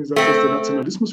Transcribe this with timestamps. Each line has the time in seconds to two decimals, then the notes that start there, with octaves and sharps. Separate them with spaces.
0.16 A3 C4